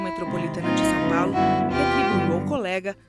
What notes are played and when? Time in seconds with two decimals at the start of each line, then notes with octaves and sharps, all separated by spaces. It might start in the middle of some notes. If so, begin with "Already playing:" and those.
Already playing: E4
0.25 C3 D#3 G#3 C4
0.61 A#2 G3 C4 D#4 F4
0.98 C3 E3 A3 C#4
1.34 F#2 D3 G3 B3 E4 F#4
1.71 E2 C3 E3 F4 G4
2.07 G2 D3 F#3 B3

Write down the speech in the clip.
metropolitana de São Paulo, retribuiu ao colega